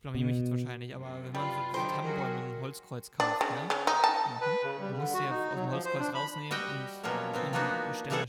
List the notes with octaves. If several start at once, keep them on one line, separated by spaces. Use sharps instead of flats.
B2
F#2 C3
G3 F4 B4
D3 D#3 F#3 D#4 G4 C5
F#3 F#4 G#4 A#4
D4
C#3
C#3
D#4
A5
B4
C#3
G3
D3
F#4
D#4
F#3
F3
C5
D4
B5
G3 F#4 D#5 G5
B2 F3 F#3 A#3 C#4
F#3 B3 C4
F3 A#3 B3 D4 D#4 F#4
C#3 E3 G3 G#4 A4 F#5